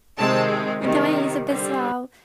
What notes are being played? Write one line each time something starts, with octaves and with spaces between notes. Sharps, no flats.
C3 D#3 G#3 C4 A5
C3 D#3 G3
D3 G3 C4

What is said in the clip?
Então é isso, pessoal.